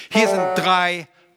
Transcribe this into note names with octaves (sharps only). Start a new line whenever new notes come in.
A3
G3
F#3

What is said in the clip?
Hier sind drei